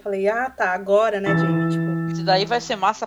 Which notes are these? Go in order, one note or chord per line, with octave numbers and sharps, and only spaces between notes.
E3 E6 A6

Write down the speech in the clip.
falei, ah, tá, agora, né, Jamie? Tipo. Isso daí vai ser massa